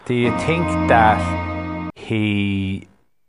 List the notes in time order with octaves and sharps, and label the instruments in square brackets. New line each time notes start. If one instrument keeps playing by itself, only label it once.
[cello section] F2 A#3 D#4